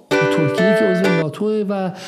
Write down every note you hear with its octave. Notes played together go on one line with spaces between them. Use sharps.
D4 G4 B4
A3
D4 G4 B4